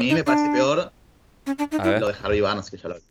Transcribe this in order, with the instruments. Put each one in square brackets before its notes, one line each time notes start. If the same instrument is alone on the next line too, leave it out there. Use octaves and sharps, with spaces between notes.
[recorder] D#4
D4
C#4
D4
D#4
E4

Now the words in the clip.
mí me parece peor a ver. lo de Harvey Barnes, que ya lo...